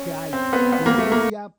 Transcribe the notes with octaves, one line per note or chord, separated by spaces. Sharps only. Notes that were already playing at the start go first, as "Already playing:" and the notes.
Already playing: C#4
C4
B3
B3
A#3
A3
A#3